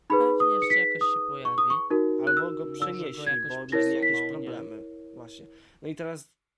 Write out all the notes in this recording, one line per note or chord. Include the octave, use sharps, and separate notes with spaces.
D#4 G#4 B4 B5
D#6
C#7
B6
D#6
C#6
D#6
C#6
D#4 F#4 A#4
F#6
E6
E6
G#6
E4 A#4 C#5 A#6
B6